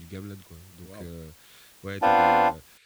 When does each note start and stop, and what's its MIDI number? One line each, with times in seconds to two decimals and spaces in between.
2.02 2.48 59
2.02 2.48 60
2.02 2.48 62
2.02 2.48 65